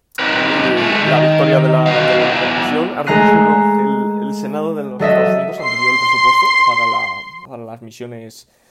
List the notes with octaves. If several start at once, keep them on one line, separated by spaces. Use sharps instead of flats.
C4 D4 D#4 G4 A#4 B4
G#3 A3
D#3
F#4 B4 C5 D#5 F5
B3 D4 E4
G#3 A3 A#5 F#6 C7 D#7
F#3 A4 D#5 E5
C6 C7